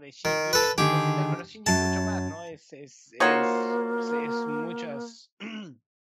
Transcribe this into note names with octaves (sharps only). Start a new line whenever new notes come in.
D#3
A4 B4
D3 D#3 G4 G#4
F#2 F#3 A5
A#3 D#4 F4 F#4 C5 C#5